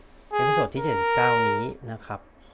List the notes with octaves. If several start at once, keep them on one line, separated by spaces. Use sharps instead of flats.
G#4
A#4